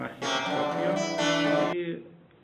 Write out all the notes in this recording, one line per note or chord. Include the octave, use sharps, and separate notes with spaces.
C3 A#3 C#4
F#2 D3
E2
E4
E3 A3 D4
G#2 D3